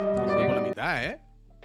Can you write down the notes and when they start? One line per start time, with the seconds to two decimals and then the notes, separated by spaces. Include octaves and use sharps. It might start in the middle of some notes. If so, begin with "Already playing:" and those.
Already playing: G3 D#5
0.16 B2
0.29 D5
0.41 B2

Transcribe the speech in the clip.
Que voy por la mitad, ¿eh?